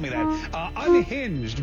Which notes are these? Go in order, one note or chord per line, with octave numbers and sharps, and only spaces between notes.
D#4
F4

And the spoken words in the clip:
me that. Uh, Unhinged